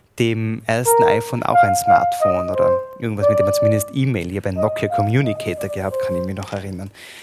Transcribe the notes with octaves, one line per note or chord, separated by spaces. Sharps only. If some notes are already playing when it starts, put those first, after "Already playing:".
A#4
F5
F5
D#5
C5
D5
D#5
F5
D#5
D5
C5